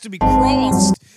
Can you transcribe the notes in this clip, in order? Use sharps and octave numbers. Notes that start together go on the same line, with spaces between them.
G#1 G#2 C4 A5
F2 F#3 G3